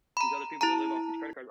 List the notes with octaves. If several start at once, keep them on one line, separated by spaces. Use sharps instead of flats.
A#5 B5
E4 A5 A#5